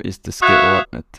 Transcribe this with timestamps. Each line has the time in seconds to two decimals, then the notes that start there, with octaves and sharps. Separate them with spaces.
0.42 F#4 E5 F5 D#6 F#6 G#6